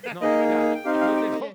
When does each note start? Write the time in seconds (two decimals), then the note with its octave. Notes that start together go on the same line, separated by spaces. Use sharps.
0.21 A#3 D#4 G#4 D#5
0.75 G5
0.85 C4 D#4 G4 F5
1.01 F5
1.17 G5